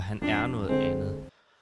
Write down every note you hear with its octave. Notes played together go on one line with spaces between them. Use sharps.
F2 D4
D3 G#3 C4